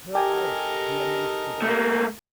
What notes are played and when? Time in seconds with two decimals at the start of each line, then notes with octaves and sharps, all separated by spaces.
0.15 G4 A4 A#4 D#5 G#5
1.62 A3 A#3